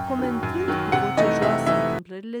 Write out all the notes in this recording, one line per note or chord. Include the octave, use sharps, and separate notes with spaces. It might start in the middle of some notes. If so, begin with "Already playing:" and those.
Already playing: F#2 G5
D#3 F#3
F#2
D#3 F#3
C3 F#5
E3 A3 D#4 D#5
C3 E5
E3 A3 D#4 E5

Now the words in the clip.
comentând cu voce joasă întâmplările